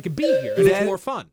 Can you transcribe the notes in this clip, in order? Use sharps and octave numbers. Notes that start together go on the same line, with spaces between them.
D5
C5
G4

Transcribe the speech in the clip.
could be here, and That- it's more fun.